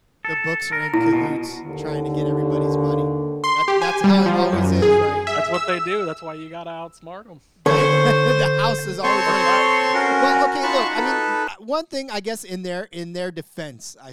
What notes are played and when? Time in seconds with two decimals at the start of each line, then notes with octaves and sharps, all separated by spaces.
0.25 A4
0.72 A#4
0.94 A#2 E4
1.13 B2
1.64 D#2 D3
3.44 C6
3.68 G4
3.82 G#5
4.04 G3
4.26 F3
4.53 F#2
4.82 G#4
5.27 E5
5.54 E6
7.66 D3 A4 C5 C#5
9.03 C4 A4 C5 C#5 C6 C#6
9.94 C#4 F#4 A#4
10.63 D#4 F4 F#4 A5 B5 C#6
10.96 D#4 A4 B4